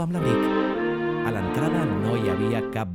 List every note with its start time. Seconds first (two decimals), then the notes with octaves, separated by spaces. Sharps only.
0.14 G3 C4 D#4 A4
0.76 D#3 A#3 F4
1.37 D3 F3 A#3 D#4
1.98 A3 C4 G4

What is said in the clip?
amb l'abric. A l'entrada no hi havia cap